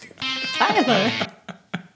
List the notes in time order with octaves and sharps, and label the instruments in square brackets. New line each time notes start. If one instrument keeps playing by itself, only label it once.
[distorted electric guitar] C4
C5
D#4
D#5
D3
A2